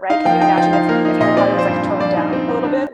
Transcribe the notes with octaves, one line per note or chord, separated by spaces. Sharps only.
D#4 F5
F3 G5
D#4 G5
F3 G5
D#4 F5
A#3 A#4
D#4
A#2 D#5
C4 D5
F3
C5
G2
G2
F3 D5
D#4
C4
D#4
D4